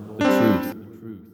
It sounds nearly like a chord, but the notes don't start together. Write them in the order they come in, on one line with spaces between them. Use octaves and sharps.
D4 C4 G3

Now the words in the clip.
the truth.